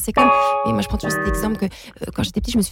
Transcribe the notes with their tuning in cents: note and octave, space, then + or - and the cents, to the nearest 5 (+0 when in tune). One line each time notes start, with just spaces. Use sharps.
G#4 +0 C#5 +15
D#3 +0 G3 -30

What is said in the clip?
C'est comme, oui, moi je prends toujours cet exemple que euh, quand j'étais petite, je me suis